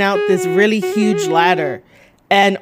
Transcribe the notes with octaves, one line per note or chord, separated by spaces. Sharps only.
G#4
F#4
F#4
G#4
F#4
G#4
F#4